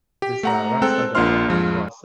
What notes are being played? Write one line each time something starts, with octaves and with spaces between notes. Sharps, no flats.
G4
A3 F#5 A#5
G#3 C4 A4 G5 F#6
A#1 A#3 D4 F4 C6 F6
F2 F3 G#3